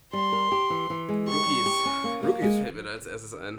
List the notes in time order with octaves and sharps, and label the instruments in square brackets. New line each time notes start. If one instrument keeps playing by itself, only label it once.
[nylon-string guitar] G3 [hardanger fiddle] C6
[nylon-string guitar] A#4
G4
E3
E3
G#3
[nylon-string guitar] G4 [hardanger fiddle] C#6
[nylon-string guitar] G3
G4
C#4
A#3
A#3
G#3